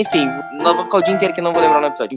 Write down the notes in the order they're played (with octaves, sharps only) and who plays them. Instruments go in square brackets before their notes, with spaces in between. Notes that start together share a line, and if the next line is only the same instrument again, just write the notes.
[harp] G5
[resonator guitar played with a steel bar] E3 [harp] F5
[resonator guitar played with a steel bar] A#3 F4 A4
[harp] E5
[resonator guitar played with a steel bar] E3 [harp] F5
[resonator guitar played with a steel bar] A#3 F4 A4 [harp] F5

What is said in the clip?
Enfim, nós vamos ficar o dia inteiro que não vou lembrar o episódio.